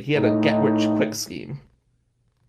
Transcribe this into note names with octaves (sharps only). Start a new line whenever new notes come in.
A2 D#4